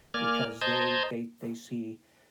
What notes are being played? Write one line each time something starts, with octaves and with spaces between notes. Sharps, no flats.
A#3 D5 G#5 F6
C5 D#5 A5 A#5 G6 G#6